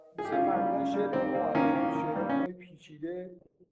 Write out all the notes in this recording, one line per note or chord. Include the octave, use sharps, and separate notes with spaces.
G#4
G4
C#3 C#4 F4
G3 A#3
C#3
G3 A#3
D#3 C4
A#3
D#3 A#3 C#4
A#3
D#3
G3 A#3
C#4